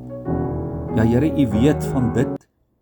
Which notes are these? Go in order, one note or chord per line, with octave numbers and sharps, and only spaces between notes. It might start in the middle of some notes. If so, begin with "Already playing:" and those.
Already playing: B1 B2
C#5
E1 D#2 C#3 E3 F#4
E1 E2 B2 G#4
G#4
C#4
D#2 D#3 F#3
G#3
B3
C#3 F#3 A3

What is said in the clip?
Ja Here, U weet van dit